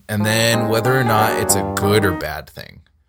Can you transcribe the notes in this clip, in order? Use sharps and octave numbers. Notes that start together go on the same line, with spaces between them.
F3
G#3 C4 D#4
D3 G4
G#4
F#3 A#3 D4
F#4
G2 F4
D#3 G3
D#4